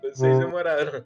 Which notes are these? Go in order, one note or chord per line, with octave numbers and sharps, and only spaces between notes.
C3